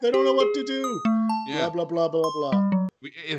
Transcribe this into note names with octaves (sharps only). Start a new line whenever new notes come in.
G4
G#4
D#6
A3
A5
C6
G3
F#3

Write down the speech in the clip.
They don't know what to do. yeah, Blah blah blah blah blah. It